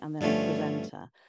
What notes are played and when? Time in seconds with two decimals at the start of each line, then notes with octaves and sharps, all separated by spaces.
0.21 G2 D3 F3 A3 C#4